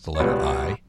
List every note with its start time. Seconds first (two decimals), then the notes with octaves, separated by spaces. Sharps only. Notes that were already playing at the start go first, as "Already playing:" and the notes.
0.15 C#5
0.20 C#2 B2 G3 B4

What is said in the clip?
the letter I,